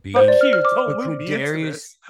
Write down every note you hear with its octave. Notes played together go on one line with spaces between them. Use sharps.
C5
D5
F6
F6
D6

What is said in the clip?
being Fuck you, don't loop me into this.